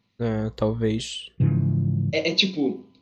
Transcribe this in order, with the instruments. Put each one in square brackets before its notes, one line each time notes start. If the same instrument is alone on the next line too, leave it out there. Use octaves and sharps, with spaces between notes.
[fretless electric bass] G#2 C#3 E3 F3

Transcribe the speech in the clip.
É, talvez. É, é tipo,